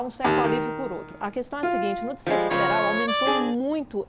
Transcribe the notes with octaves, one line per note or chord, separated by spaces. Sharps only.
D#2
D#3
F4
F3 G3 G#3
C#3 F3 F4 C#5
D5
C4 D4 G#4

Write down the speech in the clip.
um certo alívio por outro. A questão é a seguinte: no Distrito Federal aumentou muito